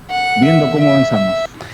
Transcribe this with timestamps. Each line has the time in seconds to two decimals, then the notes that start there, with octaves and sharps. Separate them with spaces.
0.10 F#5
0.44 E5
0.80 E5
1.13 E5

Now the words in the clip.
viendo cómo avanzamos.